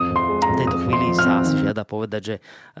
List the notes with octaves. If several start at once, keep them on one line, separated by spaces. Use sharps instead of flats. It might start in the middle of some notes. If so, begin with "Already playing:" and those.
Already playing: F2 D#6
F2
C6
G#3
A#5
F2
F2 D#6
F2
C6
F3
F6
C4
D#3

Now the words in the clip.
v tejto chvíli sa asi žiada povedať, že e,